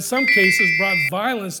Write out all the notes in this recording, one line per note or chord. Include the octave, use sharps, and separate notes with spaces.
C7
B6 D7
C7 E7
B6 D7
C7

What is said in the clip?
some cases brought violence